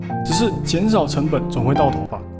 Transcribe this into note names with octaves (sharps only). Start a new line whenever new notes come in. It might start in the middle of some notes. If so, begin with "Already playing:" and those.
Already playing: F3
A#2 G5
F3 A5
D2
D2
D2
F3
F3
G2
D#2 G5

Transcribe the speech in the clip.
只是减少成本总会到头吧？